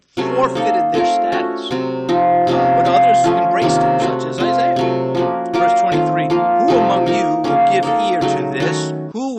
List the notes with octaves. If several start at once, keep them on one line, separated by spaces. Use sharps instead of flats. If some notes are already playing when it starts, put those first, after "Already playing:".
C3 F#3 A3 C#4
A#3 D#4 A4
A3 C4 F4 A#4
A3 C#4 F#4
C3 F#3 C4
F3 C4 D#4
C3 F3 A#3 C#4
F3 C4 F4
F3 A3 C#4 F4
C3 D#3 A#3 C#4
A3 C4 F#4
A3 C4 F4
C3 F#3 A3
F3 A#3 C#4 F#4
F#3 A#3 F4 A#4
D#3 A3 C4 F4
F3 A#3 F4
C3 F3 A3 D#4
A#3 D#4 A#4
C#3 F3 A#3 C#4
A#3 D#4 A4
C#3 F#3 A3 D#4
D#3 A3 C#4 F#4